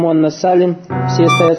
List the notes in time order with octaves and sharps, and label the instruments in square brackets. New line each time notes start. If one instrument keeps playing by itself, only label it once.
[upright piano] C3 F#3 B3
[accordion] D6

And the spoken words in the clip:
муанна салим, все стоят